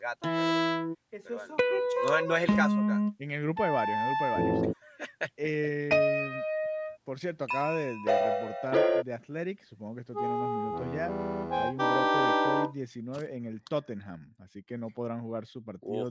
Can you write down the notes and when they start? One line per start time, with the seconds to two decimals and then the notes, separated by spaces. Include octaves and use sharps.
0.24 E3 E4
1.59 B4
2.49 G#3
3.57 A5
4.35 A1 F2 A2
5.91 D#5 D#7
7.49 B5 D#7 E7
8.07 B4 C#5 E5 F5 G5
8.72 E4 F4 A4 C5 C#5 D#5
10.16 G#4
10.66 E2
11.05 G3
11.51 C5 G5 G#5
11.79 D4 D#4 G4 B4